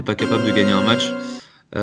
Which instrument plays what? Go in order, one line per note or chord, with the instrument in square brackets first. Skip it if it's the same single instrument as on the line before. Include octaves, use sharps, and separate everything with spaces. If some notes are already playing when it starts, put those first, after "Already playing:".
[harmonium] C3 F#3 [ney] B3 [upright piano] C#4 G7 [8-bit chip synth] C5 F6